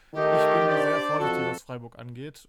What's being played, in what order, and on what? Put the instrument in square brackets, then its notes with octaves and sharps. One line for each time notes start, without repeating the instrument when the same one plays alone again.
[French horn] D#3 [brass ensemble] A3 D#4 [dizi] G4
[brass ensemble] D4 C5 D5
[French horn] F2 [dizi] F#4 [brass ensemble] A4